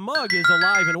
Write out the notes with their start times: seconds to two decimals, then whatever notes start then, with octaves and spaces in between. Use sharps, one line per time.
0.15 G6
0.30 B6
0.44 F6
0.61 G#6
0.75 C7